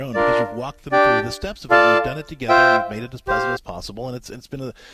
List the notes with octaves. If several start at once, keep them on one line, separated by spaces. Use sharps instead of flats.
D4 F4 A#4 D5
D4 G4 D5 G5
F4 A4 D5 F5 A5
F4 C5 E5 G5
G4 C5 F5